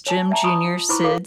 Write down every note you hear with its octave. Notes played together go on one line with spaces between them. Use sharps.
C#5 G#5 A5
D5 E5 G5 A5 A#5
A5 B5 C#6 D#6
F4
E4 B4 C5 B5 C#6 D6
F#4 A4 C#5 F5 D6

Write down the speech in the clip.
Jim Jr., Sid,